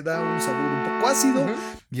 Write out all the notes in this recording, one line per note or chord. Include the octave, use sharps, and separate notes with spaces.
A3 F#4